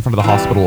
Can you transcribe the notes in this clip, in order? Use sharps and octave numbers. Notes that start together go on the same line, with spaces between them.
F2 E3 G3